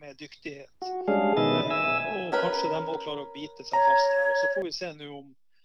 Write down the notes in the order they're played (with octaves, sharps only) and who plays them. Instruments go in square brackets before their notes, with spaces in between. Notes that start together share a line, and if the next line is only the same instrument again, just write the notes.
[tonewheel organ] F#4
G3 G#3 C#4 D4 G#4 F5
B2 D#3 B4 D#5 E5 A6
E5 G#5 E6
[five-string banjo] C#4 A#4 B4
[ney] C#5 [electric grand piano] A#5